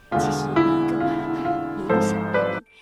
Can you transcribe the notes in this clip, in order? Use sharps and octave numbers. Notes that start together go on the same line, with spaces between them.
E1 E2 D3 F4
E4
F4
F4
G#1 G#2 F3 A4 C5
B4 D5